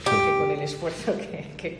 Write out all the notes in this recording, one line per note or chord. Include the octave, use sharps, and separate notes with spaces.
G4